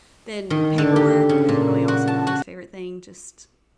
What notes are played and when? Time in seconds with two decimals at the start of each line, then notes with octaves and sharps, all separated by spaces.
0.50 D#3
0.78 D3
0.96 G4
1.29 C#3
1.49 A#2
1.88 F#4
2.07 A5
2.27 F#4